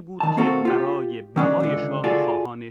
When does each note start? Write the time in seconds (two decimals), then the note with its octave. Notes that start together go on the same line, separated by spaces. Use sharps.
0.20 D#3 A5
0.37 A#3 C4 F#4 A4 A#4
0.65 F4 G4
1.36 D#3 C#4 D4
1.60 C#2 D3
2.04 F4 F#4 G#4 A4 D5